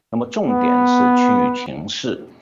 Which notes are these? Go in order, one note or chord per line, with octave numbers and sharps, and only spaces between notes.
B3